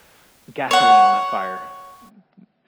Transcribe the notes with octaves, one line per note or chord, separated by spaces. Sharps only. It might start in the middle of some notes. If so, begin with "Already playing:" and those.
C#5 F#5